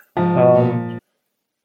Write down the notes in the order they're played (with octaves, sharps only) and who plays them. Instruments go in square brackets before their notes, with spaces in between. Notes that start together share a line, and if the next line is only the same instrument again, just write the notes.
[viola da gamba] G#2 [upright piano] F3
[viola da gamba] A#2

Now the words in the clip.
Um,